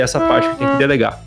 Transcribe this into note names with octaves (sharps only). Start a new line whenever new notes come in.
E4
C#4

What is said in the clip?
essa parte que tem que delegar.